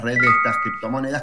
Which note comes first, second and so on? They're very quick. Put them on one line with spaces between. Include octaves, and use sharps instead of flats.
B6 F6 C#7 D#6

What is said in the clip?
redes de estas criptomonedas,